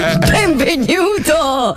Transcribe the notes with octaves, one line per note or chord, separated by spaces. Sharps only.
C#3 F#3 A3 E5
D#5